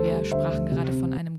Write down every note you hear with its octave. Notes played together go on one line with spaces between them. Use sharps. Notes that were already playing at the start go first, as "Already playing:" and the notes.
Already playing: D2 A4 C5
G3
D3 C5 E5
D2
C3
C4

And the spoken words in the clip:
wir sprachen gerade von einem